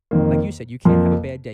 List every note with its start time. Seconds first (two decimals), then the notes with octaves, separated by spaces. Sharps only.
0.11 F2 D#3 A#3
0.85 F2 F3 A#3